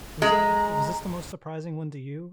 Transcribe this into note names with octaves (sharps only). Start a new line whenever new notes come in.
G#3 A#5